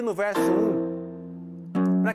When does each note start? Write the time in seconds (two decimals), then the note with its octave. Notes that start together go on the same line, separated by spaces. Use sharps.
0.35 F2 C4 E4 A#4 A5 C6
1.75 F#3 C#4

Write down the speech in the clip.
no verso 1 para